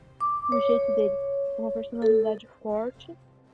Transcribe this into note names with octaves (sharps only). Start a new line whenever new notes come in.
D6
C#5
A4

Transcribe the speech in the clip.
O jeito dele. É uma personalidade forte,